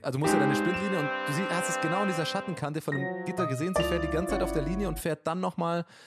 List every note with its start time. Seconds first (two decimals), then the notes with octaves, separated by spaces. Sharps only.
0.24 G2 G#3 C4 D#4 G4
0.74 E7
2.92 F3 F#3 A#6
3.38 B2 D#5 D#6
3.76 C#2 F3 E4 F4 D5 F7
4.29 G1 C#4 F#5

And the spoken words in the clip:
Also muss ja deine Sprintlinie und du siehst, hast es genau in dieser Schattenkante von einem Gitter gesehen. Sie fährt die ganze Zeit auf der Linie und fährt dann nochmal